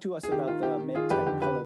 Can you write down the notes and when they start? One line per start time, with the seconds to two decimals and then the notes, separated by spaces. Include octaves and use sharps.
0.23 G#4
0.31 D#3 G4
0.47 D#3 F4
0.63 D#3 G4
0.79 D#3
0.95 D#3 F4 G#4
1.10 F2 G4 B4
1.26 D3 G4
1.42 D3 G4 B4